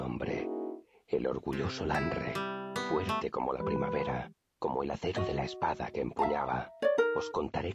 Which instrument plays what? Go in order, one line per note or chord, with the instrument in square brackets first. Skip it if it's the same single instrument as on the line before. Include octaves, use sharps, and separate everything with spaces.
[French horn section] A#3 C#4 D#4 E4 F#4 G#4
[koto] C3
E4
G3
B3
A3
[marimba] E3 G#3 G4 [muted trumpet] B4
[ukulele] F#4 D#5
E5 F5 A5 A#5
C#5 D5
D#4 A#4